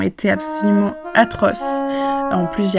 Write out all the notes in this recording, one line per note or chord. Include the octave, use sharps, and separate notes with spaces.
D#4
F4
C#4
E4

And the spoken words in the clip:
été absolument atroces. En plus, j'ai